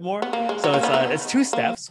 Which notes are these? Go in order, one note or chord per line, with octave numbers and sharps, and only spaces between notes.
B3
A#3
G#3
F#3
A#3 C#4
B3 D#4
B3 D#4
A#3